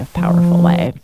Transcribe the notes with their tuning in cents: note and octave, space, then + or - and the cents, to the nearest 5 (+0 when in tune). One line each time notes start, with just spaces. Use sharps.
F3 -15